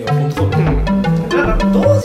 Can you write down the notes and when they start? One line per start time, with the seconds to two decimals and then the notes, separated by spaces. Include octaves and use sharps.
0.07 D3
0.37 G2
0.52 D#3
0.67 G#1
0.87 G3
1.04 E3
1.31 F4
1.44 D1
1.60 G3
1.83 G#2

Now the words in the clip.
いや本当そうですもなんか同